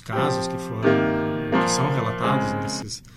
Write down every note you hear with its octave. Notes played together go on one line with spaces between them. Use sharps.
F3 C4 G4
C3 D#3 A#3
A#2 F3 A#3
C#3 G#3 C4